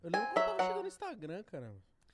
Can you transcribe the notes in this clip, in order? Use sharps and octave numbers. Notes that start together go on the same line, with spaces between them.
C4 G#5
F#3 E5
F#3 F#5